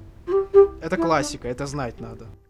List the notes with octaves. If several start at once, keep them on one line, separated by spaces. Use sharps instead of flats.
F4
G4
G4
E4
D4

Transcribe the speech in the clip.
Это классика, это знать надо.